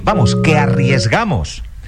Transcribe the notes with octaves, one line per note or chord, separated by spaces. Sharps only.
A#2 F#3 G#4
A#4